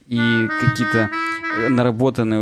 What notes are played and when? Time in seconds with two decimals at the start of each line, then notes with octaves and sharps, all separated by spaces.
0.17 D4
0.49 D#4
0.80 D#4
1.12 E4
1.43 E4
1.51 D#4
1.59 E4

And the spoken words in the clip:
и какие-то э, наработанные